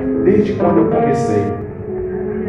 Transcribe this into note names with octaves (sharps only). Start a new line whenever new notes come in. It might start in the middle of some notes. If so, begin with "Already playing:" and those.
Already playing: C4
A2
A2 G3
A3
A#3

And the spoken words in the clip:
desde quando eu comecei.